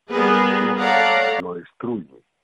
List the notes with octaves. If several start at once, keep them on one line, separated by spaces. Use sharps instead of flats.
G3 B3 G#4 A#4 B4
A4 C#5 D5 F5 F#5 A#5